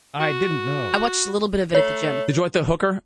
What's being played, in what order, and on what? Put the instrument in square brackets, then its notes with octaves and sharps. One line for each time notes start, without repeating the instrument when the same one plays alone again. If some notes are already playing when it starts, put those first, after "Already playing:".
[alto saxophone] F#4
[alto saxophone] A3 [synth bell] C#5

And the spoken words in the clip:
I didn't know. I watched a little bit of it at the gym. Did you watch the hooker?